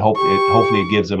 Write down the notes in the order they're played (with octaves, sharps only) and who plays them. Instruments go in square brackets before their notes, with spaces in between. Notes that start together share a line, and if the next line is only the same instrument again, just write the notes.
[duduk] G4 [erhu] C#6